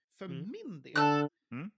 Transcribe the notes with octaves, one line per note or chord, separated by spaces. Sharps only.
D3 A4 F#6